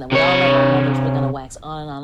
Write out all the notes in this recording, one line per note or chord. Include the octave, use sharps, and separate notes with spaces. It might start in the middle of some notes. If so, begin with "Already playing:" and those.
C3 C#5